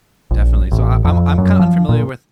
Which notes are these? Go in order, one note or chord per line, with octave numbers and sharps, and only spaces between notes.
A#1
A1
F2
F#2
F3
A#2